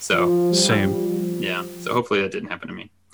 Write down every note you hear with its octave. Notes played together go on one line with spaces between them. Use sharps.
F3
G3
F3